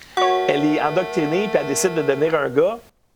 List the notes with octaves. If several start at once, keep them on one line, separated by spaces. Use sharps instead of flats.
A3 F#4 A#4 C#5 F#5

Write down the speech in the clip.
elle est endoctrinée puis elle décide de devenir un gars,